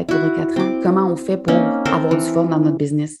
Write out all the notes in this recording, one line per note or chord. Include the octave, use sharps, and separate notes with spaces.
E4 F#4
C4 D6
A#3 C4 C#4 D#4
C4 A4 A#4 C5
E3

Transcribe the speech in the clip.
avec Audrey 4 ans, comment on fait pour avoir du fun dans notre business?